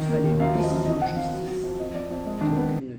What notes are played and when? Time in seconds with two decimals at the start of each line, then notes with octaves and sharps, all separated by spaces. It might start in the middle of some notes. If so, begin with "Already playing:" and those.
Already playing: D#3
0.09 A#3
0.24 D#2
0.40 F#2 F5
0.55 F3
0.63 D#5
0.70 F#2
0.85 F2 D#5
1.01 F2 F#5
1.17 D#3 F5
1.33 F#3
1.48 F#3
1.64 F2
1.79 F2 D#5
1.94 F2 D5
2.11 F2
2.27 G#3
2.41 D#3 D4
2.57 B3